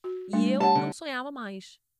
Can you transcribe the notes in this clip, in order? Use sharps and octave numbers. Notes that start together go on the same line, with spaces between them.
F#4
G3 A3 D4
G4 C#5 F#5 A5
D3